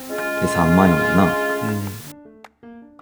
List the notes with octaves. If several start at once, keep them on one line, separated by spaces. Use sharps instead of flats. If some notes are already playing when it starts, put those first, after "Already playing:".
G#3 C#4 F4